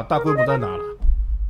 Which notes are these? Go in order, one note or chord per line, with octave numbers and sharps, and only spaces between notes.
A#4
G#4
D#5
A#4
G#4